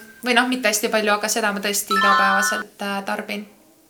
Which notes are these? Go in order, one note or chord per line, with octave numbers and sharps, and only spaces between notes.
E6
A6
C6
D6
F#6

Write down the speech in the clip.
või noh, mitte hästi palju, aga seda ma tõesti igapäevaselt äh, tarbin.